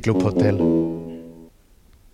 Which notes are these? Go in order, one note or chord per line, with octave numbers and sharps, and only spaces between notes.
F#2
F2
E2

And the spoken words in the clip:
Club Hotel.